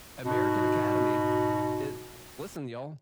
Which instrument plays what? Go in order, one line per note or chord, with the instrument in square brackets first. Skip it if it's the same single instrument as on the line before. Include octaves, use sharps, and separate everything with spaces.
[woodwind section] G#2 B2 F#4